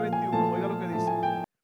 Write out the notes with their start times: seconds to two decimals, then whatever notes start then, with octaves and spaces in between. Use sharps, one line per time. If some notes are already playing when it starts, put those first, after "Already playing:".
Already playing: A#2 F3 A3 F5
0.13 G#5
0.33 A#2 F3 A3 A5
0.92 A2 F3 A3 A5
1.07 G#5
1.23 G5